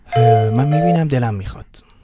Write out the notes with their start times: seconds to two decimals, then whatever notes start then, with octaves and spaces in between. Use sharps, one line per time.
0.12 A4 F5
0.71 A4 D5 F5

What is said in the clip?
من می‌بینم دلم می‌خواد.